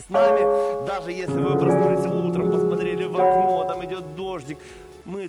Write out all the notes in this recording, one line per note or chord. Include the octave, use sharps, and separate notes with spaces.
G#3 G#4 C#5 F5 A5 C#6
C#3
D3
F3
F#3 F4 G#4 D5 G#5
F3
F#3
G#3
F#4 C#5 F#5 B5